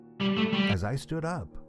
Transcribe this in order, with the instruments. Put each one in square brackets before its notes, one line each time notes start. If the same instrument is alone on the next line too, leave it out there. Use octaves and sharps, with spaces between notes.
[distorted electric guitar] G3
A3
G3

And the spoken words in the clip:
As I stood up,